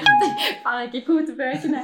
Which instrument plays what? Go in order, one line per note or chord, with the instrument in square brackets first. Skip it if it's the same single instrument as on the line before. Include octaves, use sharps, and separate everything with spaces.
[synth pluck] G#5